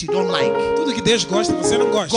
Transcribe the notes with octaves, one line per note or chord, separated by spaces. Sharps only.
G#4
A#4
C#5
C#3 G#3 A#4
A#4
F4
D#4
C#3 G#3 G#4
A#4